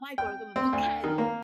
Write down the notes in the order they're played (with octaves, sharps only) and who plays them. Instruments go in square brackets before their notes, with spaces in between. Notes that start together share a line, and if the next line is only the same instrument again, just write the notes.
[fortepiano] G5
C4
D2
D#3
A#3